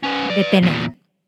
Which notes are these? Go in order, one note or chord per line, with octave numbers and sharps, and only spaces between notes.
B3 C#4
B4 D5
E2 A#2